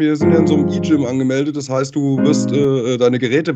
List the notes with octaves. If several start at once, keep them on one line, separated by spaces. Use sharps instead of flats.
G2 D3 F3 G#3
B2 G#3 C4 D#4